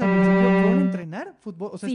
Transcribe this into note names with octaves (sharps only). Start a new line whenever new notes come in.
F#3 G3